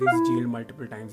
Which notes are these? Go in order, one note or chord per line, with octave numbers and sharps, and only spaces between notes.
G4
F5
E4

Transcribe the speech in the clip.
He's jailed multiple times.